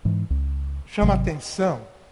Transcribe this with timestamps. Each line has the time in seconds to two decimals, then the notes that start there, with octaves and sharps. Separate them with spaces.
0.05 G#2 E3
0.30 C#2
1.02 G#1 C3 F#3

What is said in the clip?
chama atenção